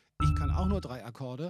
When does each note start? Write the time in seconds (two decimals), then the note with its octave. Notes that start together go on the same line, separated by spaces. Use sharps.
0.20 G1 D#2 D3 E6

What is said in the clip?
ich kann auch nur drei Akkorde.